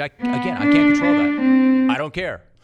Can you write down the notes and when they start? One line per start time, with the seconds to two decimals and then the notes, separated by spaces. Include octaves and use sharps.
0.21 B3
0.61 D4
1.02 D4
1.41 C4